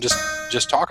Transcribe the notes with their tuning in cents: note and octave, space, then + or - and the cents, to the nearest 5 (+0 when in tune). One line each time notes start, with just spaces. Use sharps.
D#4 +0 D#5 -10